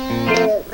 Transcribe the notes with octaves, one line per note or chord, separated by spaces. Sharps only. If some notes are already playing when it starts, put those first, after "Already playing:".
Already playing: C4
A#2
F3 A#3 F4 C5
C4